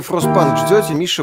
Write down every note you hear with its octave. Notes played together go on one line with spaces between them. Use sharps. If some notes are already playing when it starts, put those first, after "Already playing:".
D#3 A#3 E4 G4 G5